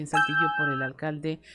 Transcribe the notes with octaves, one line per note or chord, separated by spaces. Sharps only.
G#5 E6 G6